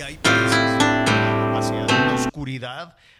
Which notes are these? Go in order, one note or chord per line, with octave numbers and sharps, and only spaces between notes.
A2 G3 C4 F4
E4
D4
A2 G3 C4
B2 A3 C4